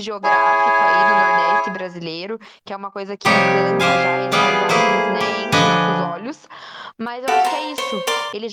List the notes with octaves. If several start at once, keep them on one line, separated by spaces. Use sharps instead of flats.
E4 G#4 C#5 G#5
C3 F3 G3 D#4 G4 C#5
F4 G4 C5 F5 G#5
E3 G3 B3 G#4 F5 G5
A3 A#3 E4 G#4 C5
G4
D3 F3 D4 B4 D#5 G#5
F#4 G4 A4 F5
C5 A#5
C5 C#5
A#4 D5 C6 D6